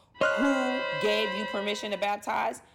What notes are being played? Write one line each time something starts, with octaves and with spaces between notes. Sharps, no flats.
C5 C#5 D#5 B5 C6 F6 F#6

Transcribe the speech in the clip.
who gave you permission to baptize?